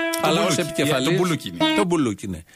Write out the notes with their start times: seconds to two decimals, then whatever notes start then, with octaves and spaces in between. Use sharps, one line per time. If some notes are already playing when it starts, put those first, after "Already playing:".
Already playing: E4
1.60 D#4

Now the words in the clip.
αλλά ως Μπουλούκι. επικεφαλή. Το Μπουλούκι είναι η άλλη. Το μπουλούκι, ναι.